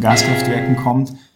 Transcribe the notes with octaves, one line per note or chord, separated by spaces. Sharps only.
C3 F4 G#4 E5 F5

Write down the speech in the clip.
Gaskraftwerken kommt,